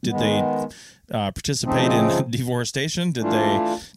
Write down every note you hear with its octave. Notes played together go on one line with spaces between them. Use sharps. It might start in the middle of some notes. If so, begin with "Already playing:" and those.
D#3 G#3 B3
C#3 F3 A3 C4 D#4
E3 A3 D4 F4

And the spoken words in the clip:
Did they uh, participate in deforestation? Did they